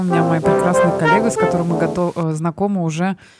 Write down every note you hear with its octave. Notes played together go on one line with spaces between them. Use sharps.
A#2 F3 C4 G4
D2 C3 E3 G3
F2 C3 G3 C5
D2 C3 E3 A#4
D2 C3 F3 A4
E2 D3 A3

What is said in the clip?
У меня моя прекрасная коллега, с которой мы готов, э, знакомы уже